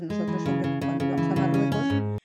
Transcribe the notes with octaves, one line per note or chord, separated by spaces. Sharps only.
G#3
E3
C#3
C#3
C#3
C#3
E3
C#3
C#4
C#4
G#2